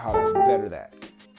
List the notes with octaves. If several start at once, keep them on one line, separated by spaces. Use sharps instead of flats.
A4
G4